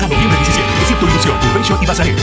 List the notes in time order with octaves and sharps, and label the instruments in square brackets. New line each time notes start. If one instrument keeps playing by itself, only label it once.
[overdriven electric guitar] D4 G#4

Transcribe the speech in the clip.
A noviembre 17, excepto Ilusión, Convention y Bazarel.